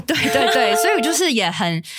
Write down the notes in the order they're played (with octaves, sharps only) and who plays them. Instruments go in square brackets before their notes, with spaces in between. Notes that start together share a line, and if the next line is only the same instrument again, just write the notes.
[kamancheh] A4 F5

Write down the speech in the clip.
对对对，所以我就是也很